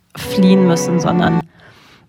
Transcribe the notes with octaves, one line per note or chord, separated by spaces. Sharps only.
C#3 F#3 B3
D2 D3 A3 D4 F#4